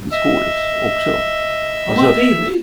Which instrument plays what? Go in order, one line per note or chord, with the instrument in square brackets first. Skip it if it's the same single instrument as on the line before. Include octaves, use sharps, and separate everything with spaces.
[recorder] D#5 [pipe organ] E5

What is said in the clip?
bli skådis också. Han Alltså- var inte inne i